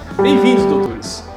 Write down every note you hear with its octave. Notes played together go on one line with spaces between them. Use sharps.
G3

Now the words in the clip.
Bem-vindos, doutores.